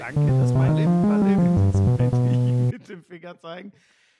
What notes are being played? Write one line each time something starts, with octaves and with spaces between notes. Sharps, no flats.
D3
C3
B2
C3
D#3
F3
G#3
G3
F3
G2
G2
B2
B2
B2